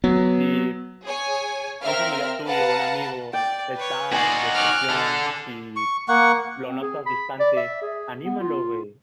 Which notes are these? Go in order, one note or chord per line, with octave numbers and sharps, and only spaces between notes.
F#3 B3
G#4 C#5 G#5
C4 A#4 E5 F5 F6
B4 F5 F#5 A5 A#5
D5 G5
B4 C#5
D#4 F#4 D5 G#5 C6
C#5 D6 F6 F#6
D3 G#4 A4
C#6
A#3 F#5 C#6
C4
G#4
B5
D5
E5
G#4
B3
F4